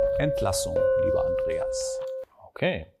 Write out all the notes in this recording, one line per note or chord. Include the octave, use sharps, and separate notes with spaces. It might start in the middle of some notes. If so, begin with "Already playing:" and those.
Already playing: C#5
C5